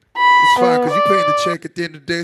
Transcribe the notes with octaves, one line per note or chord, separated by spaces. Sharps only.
B5
B3
D5